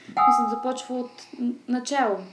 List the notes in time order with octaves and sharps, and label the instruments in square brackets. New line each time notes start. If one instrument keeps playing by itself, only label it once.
[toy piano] F#5 G#5 B5 D#6 E6